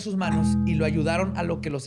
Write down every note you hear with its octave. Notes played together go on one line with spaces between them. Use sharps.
E2 B2 G#3